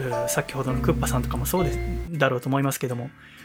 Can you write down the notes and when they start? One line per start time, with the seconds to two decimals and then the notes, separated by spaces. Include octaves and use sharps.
0.11 D5 E5 A5
0.70 B1 C3 A#3
1.57 A#1 F4 C7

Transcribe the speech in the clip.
先ほどのクッパさんとかもそうでだろうと思いますけども、